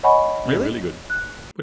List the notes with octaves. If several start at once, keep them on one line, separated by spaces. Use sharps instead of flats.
C#5 D#5 F#5 G#5 B5 C#6
F#6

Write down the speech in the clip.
Yeah, Really? really good. What